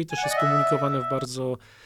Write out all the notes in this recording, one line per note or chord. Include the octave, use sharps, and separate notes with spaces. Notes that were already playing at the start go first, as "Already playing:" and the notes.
G#5
F#5
D5
D#5
E5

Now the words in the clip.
i też jest komunikowane w bardzo